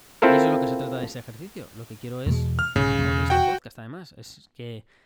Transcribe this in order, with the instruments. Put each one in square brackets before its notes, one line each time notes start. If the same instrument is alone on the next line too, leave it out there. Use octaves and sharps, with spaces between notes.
[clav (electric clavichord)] C4 E4 F4 A4 A#4
[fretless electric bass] E2 B2 G#3
[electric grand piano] F6
[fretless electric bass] B1 G#2 [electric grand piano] C#3
[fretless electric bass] E1
[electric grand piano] F#4 F#5 G5